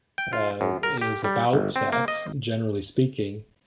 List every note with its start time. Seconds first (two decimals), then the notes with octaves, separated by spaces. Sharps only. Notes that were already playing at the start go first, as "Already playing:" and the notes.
0.18 G5
0.33 F4
0.61 F#2
0.83 A#4
1.02 G4
1.24 G3
1.53 G1
1.76 C4
1.92 A#3
2.08 D#5